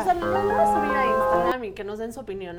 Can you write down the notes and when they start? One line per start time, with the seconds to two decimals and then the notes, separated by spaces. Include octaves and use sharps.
0.22 G#2
0.35 A#5
0.50 G#5
0.63 E5
0.75 G4
0.89 C5
1.07 E5
1.20 G#3
1.33 F3